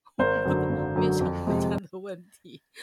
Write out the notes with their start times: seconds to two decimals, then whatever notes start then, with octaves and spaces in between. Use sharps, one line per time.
0.19 G#1 A#4 C5
0.45 F#2 D3 F#3
0.70 G#1
0.96 F#2 D3 F#3
1.21 F2
1.47 C3 F3 G#3